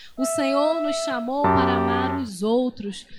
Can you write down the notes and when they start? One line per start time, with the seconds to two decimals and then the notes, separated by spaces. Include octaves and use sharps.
0.20 E5
1.44 F#2 G4 A5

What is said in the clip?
O Senhor nos chamou para amar os outros.